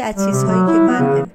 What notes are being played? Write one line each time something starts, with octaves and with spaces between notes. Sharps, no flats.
G3
C3
F#3
E4
B3
C#3